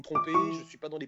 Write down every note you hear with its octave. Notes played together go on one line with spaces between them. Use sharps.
D6
E3 C#6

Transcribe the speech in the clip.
tromper, je suis pas dans les